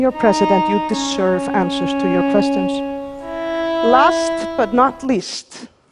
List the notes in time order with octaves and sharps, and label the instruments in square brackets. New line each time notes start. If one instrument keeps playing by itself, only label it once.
[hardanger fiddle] D#4
C#4
C#4
E4